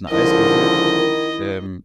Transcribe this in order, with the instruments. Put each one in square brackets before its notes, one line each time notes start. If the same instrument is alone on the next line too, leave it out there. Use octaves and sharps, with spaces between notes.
[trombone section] C#2 D3 F3 [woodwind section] D#3 [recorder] E4 [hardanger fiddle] D#5